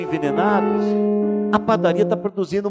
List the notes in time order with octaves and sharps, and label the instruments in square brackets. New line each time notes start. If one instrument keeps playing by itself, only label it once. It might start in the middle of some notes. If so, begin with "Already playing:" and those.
Already playing: [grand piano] F#4 A4
F4
[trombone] G#3 [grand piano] G#4
[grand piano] A4
A4
F#4
F4
D4
[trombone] F3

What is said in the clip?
envenenados, a padaria está produzindo